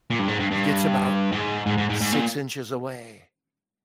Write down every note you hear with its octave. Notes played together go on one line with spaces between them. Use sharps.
A#2
G2
G#2
G2
G2
G#2
G#2
G#2
G#2
G#2
A#2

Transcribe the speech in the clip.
He gets about six inches away.